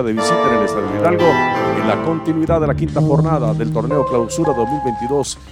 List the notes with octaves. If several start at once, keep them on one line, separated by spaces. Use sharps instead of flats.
A#3 E4 A4 D5
G#2
B2 E3 G4 G5 A5 B5
A2 E3 G3 C4 G4 A4
D2
D#3
C5
G#5